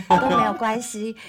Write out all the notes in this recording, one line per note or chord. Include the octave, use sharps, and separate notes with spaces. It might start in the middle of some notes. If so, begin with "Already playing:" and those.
A5
F6
G#5
D6
F#5